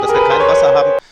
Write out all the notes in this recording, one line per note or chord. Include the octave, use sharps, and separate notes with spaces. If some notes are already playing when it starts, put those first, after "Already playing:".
Already playing: G4 G#4
A#4
B4
C5
C#5